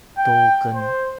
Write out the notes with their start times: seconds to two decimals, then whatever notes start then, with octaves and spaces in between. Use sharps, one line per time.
0.18 G5
0.74 C5